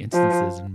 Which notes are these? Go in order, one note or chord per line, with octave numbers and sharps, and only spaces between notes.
F3